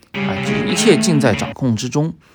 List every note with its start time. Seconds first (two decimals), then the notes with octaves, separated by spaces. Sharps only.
0.15 C#3 G3
0.37 C3
0.46 C#3 G#3
0.70 E3
0.77 D#3 A3
1.34 C#3